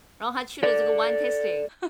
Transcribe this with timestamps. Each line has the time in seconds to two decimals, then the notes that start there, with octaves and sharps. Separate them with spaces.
0.63 A4 D5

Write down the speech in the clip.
然后还去了这个 wine tasting。